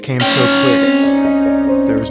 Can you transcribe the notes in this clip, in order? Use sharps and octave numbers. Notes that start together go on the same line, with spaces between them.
C#4 G5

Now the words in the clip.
came so quick, there was